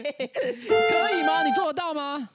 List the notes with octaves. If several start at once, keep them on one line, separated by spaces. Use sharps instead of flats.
A4 F5
G5